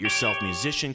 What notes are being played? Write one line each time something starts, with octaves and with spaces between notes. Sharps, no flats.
G4 C#5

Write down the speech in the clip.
yourself musician